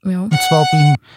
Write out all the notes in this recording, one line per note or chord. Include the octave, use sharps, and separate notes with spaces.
F#5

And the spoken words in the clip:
Ja, Und zwar beim,